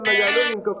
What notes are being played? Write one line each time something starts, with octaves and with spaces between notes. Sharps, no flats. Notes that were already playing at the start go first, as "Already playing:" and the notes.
B3
D4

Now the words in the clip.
magaalooyinka